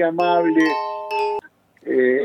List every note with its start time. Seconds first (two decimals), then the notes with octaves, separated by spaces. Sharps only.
0.20 G#4 A5
0.60 C6
0.65 D#5 F#5 A5
1.11 G#4 A5
1.19 G#5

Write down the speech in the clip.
amable eh,